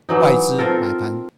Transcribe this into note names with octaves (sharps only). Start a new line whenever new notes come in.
E3 F#3 D#4
C4 F4 A4 A#4